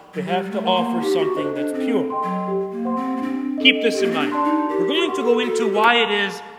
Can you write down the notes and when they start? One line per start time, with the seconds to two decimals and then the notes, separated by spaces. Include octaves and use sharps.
0.14 F#3
0.26 G3 G4
0.45 G3
0.51 A3
0.64 A#4 F#5 C6
0.75 A#3
1.00 D#4 G4
1.19 F#4
1.36 D4 A4 C5 D#5
1.55 D4
1.73 C4 A4
2.10 D#5 G5 C6
2.23 F#3
2.48 G4
2.72 A#3
2.85 C5 F#5 C6
2.96 C4
3.17 A#3
3.21 C4 D4
3.58 A4 D#5
3.95 C4 G4
4.03 A#3
4.11 C4
4.20 D4
4.32 D5 A5 C6
4.44 D#4
4.69 G4 A#4
4.94 F#4
5.06 G4 F#5 C6
5.18 A4
5.43 F#4 A4
5.61 G4
5.72 A4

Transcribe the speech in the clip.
They have to offer something that's pure. Keep this in mind. We're going to go into why it is